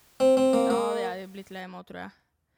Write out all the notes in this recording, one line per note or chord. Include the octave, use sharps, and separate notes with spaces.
C4
C4
A#3
A#3